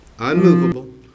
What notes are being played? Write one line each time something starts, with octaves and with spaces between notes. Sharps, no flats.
F3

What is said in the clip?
unmovable,